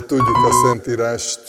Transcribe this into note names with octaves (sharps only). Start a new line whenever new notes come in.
C#6
C6
B2 B5
B5
C6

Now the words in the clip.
tudjuk a Szentírást